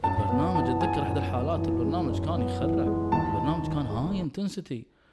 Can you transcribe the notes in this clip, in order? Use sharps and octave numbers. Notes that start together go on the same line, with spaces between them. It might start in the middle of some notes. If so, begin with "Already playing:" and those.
F#2 A5
B3
E3 A5
G#3 G#5
F#2
B3
E3
G#3
F#2
B3
E3
G#3
D#2 A5
D#4
D#3
G#3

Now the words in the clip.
البرنامج أتذكر أحد الحالات البرنامج كان يخرع. البرنامج كان هاي انتنسيتي